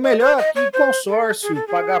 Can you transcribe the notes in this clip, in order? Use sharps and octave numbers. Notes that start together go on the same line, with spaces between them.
D#5
C5
D#5
C#5
C5
A4
G#4
A4
G#4